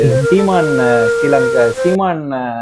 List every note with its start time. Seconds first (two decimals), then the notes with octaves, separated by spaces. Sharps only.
0.09 C5
0.22 A#4
0.36 A4
0.50 A#4
1.76 C5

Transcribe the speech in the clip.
சீமான் ஸ்ரீலங்கா சீமான்